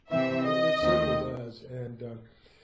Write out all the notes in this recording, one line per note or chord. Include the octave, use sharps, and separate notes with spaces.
C3 E3 C4 E5
D#5
D#2 D#3 A3 C4